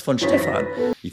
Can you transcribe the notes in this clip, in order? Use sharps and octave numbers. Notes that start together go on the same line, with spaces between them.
F#2 E3 C5 C#5 A6 B6
A#6
B4
B3 A4 B4